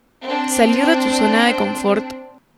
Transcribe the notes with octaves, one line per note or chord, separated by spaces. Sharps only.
C4 D4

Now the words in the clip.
salir de tu zona de confort